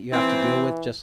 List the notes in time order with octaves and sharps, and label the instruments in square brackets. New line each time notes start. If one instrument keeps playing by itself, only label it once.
[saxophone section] D#2 C4 [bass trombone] E3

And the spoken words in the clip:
you have to deal with just